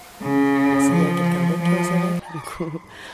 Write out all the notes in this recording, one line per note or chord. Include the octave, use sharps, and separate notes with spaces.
C#3
F3
F3